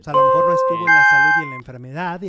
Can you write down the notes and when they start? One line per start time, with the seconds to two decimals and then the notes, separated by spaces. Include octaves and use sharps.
0.14 C5 C6
0.87 G#5 G6 C7